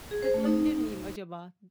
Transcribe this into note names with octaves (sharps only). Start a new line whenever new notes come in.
G#4
C5
A3
D#4